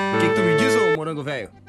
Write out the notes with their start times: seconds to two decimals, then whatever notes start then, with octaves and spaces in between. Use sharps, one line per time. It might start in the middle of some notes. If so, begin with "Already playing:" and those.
Already playing: G3
0.12 A2 A4
0.36 A2
0.58 A2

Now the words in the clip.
O que, que tu me diz, ô Morango velho?